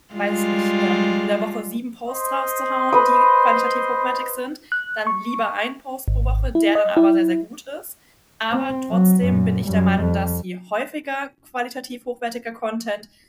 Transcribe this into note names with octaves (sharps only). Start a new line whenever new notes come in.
G3 G#3 F4
C5 D#5 C6
B4 D#6
F#6
C#6
G#1
E4
D#5
E4
C4
F#3
F#2 A#2
F#2 G3
F2